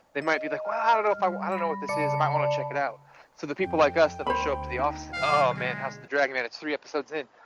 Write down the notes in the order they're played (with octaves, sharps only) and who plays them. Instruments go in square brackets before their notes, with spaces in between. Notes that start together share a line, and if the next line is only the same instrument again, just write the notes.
[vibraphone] D#5
[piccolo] F6
[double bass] G3
[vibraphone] B5 [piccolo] A#6
[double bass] C#3 [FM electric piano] D5 C#7 [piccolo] A5
[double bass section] F2 [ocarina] G5
[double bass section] D2 [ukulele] C5 B5
[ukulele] D#4
[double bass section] B2 D3 F#3 [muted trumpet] F5
[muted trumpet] G#3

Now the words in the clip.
they might be like, well, I don't know if I, I don't know what this is. I might want to check it out. So the people like us that'll show up to the office and oh man, House of the Dragon man, it's three episodes in.